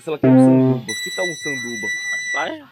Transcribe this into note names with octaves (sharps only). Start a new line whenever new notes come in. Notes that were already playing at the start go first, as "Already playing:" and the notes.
C3
B6